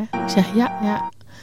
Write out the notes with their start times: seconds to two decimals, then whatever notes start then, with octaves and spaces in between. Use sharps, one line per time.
0.13 A2 F#3 A#3 G5
0.66 G5
0.85 A#5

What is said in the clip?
Ik zeg, ja, ja.